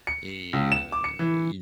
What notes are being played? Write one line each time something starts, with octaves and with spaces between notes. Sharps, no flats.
C#7
C#2
E7
D6
C#7
E3